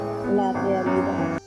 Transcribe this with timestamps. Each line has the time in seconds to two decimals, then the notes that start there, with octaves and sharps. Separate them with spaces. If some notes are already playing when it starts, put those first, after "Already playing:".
Already playing: A1 A2 G#3
0.24 B3
0.55 G#1
0.86 F#2
1.18 E3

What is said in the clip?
la realidad